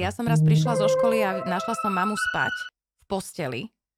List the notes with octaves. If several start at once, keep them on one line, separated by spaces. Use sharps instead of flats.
D#3
C5
E5
E6
F#6